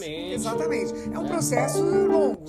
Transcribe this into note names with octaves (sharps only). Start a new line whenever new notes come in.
D4
D2
A3 A#4
D4
D4
D2
D4
D3
D3 D5
D4 G4
A3 G4
D4 G4